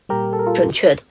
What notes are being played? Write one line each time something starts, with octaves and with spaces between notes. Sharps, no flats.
A#2 G3 G4 A#4
A4
A#4
F4 A4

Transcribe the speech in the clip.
准确的。